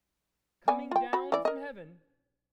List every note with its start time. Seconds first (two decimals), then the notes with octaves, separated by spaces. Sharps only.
0.68 B3 D5 G#5
0.91 F4 G5
1.13 F#4 B5
1.32 E3 D5
1.45 A#4 D#5